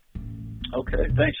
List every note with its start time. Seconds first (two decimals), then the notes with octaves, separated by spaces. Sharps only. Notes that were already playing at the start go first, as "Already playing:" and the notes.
0.15 A1
0.61 B3
0.88 E1 D4
1.09 F2 B2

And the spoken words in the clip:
Okay, thanks.